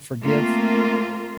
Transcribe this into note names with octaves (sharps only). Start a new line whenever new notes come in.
A3 A#3 C4 F4